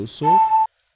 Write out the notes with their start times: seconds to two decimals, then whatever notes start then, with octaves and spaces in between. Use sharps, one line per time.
0.24 A5